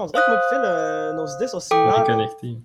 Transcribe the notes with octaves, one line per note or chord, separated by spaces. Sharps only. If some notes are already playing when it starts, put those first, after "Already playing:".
C5 F5 D#6 F#6
A4 G5 D6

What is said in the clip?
On dirait que moi et Phil, euh, nos idées sont On est similaires. connecté.